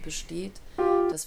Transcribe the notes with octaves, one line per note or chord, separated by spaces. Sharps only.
F4 G4